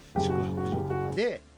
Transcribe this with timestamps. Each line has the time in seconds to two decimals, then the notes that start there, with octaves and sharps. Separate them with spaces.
0.15 F#1 F#2 C#3 G4
0.30 F#4
0.57 F#4
0.71 F#1 F#2 C#3 G4
0.90 F#4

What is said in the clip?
宿泊所とかで、